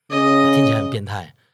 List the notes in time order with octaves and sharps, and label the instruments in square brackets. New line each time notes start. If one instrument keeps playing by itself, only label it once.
[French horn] C#3 [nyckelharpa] D#5